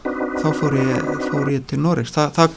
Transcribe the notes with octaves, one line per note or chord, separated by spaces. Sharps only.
C4 D4 D#4 F#4 B4